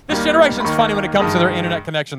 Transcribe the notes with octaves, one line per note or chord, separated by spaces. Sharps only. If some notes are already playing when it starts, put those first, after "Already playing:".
D#2 D#3 G3 A#3
B5
D#2 D#3 A#3 C#6
G2 D#3 G#3 D#6